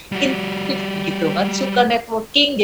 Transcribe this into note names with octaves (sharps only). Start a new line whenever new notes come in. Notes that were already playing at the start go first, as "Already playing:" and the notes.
G3 F#4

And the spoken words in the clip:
intensif begitu kan. Suka networking.